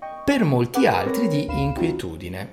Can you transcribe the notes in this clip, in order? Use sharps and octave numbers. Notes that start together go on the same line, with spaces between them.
D#5 G5 C#6
G#4 A#4 B4 F#5 D6
C4 A#4 B4 C#5 A#6
A1 D2 F5 B5 C7 E7
C4 D#4 F4 F#4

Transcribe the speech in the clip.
per molti altri di inquietudine.